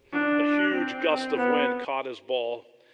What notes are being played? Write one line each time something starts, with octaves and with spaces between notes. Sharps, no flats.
D4
C4
B3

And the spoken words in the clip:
A huge gust of wind caught his ball,